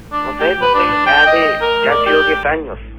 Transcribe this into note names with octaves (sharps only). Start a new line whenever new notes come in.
D4
G4
B4
D4
G5
D#5
A#4
D5
G4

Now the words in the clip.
no sé, no sé, ya de, ya han sido 10 años,